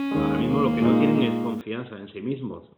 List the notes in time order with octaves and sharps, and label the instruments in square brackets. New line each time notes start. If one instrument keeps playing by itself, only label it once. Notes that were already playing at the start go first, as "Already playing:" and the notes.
Already playing: [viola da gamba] C#4
[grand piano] D#2 D#3 G#3
[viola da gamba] A#3
[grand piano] A#2 G#3 D#4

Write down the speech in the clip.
Ahora mismo lo que no tienen es confianza en sí mismos.